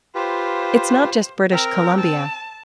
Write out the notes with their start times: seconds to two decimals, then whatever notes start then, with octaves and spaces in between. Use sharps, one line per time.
0.15 F4 G4 B4 C5
1.52 C4 A#4 G5
1.98 A5